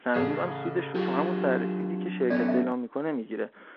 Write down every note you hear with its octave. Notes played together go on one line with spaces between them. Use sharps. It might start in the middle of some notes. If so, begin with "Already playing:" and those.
A1 C#3 G#4
F#3 D4 F4 G4
A3 B3 C#4 D5
E5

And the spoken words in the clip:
صندوق هم سودش رو تو همون سررسیدی که شرکت اعلام می‌کنه می‌گیره.